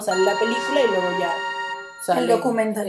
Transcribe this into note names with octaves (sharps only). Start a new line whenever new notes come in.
G4 C#5 A#5 F6